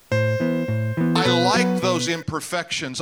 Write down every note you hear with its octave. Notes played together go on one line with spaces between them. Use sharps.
A2 C5
E3 B3
A2
E3 B3
A4
B2 B4
F#3 B3 F#4
B2